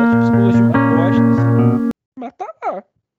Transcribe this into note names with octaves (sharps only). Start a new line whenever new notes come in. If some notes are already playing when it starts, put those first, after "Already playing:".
Already playing: A#3
A#2
A#2
A#2
A#2 A#3 C#4
A#2
A#2
A#2
B2